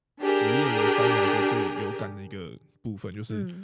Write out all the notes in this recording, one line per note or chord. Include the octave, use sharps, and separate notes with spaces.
D4 G4 G#4 A#4